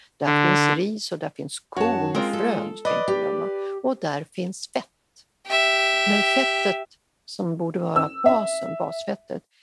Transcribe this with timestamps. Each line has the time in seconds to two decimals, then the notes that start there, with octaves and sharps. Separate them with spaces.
0.25 D3
1.76 F#2 F#4 C#5 A5
2.15 G#3 C4 F4 A#4
2.33 A4
2.85 B4 D5 D#5
3.08 G4
5.46 G4 E5
7.96 E6
8.26 E5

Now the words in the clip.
Där finns ris och där finns korn och frön, ska jag inte glömma. Och där finns fett. Men fettet som borde vara basen, basfettet,